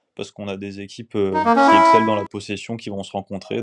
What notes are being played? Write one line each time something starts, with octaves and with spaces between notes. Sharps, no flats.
D#4
A#3
C#4
E4